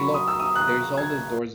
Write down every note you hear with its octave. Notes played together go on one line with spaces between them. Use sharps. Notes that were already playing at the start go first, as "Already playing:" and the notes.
Already playing: A#2 F#3 A#3 B5 C#6
D#6
E6
D#6
F#6
G#6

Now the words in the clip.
look, there's all these doors